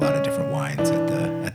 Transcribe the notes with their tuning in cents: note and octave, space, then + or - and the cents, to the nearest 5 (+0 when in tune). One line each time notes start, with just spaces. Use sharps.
C#4 +0 D#5 +0
E3 +0 D4 +0